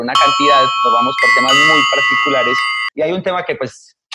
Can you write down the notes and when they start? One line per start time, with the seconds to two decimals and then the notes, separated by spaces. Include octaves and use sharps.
0.15 C#6 E6 G7
1.19 B6 C7
1.49 D#6 F#7
2.58 C7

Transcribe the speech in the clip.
una cantidad, nos vamos por temas muy particulares. Y hay un tema que, pues,